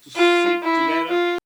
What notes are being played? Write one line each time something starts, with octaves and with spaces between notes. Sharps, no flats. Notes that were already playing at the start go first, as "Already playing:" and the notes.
F4
E4
F4